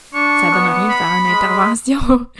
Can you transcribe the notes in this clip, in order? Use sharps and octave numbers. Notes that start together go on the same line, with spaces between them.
D4 C#6
B3
B5
G#3